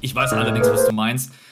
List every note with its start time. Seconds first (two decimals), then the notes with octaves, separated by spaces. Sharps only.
0.19 D#5 D#6 F6
0.32 A2
0.60 A#3 G#4 B4
0.76 C5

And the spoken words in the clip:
Ich weiß allerdings, was du meinst,